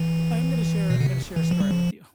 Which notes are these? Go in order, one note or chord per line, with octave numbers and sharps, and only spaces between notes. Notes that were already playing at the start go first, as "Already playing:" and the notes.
Already playing: E3
B2
D3
C3
E3
F3
G3
F3